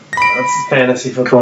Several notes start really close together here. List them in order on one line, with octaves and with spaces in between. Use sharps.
A#6 B5 D7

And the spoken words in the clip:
that's fantasy football.